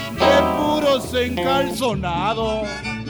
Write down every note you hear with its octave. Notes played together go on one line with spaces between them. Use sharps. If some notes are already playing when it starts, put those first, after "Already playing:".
F#3 A3 C4 D#4 E4
F3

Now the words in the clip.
de puros encalzonados.